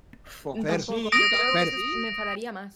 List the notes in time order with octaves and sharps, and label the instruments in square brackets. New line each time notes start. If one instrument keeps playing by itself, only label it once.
[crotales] D#6 A#6 D7